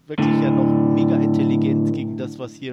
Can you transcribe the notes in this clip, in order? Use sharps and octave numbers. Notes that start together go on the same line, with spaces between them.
A2 D3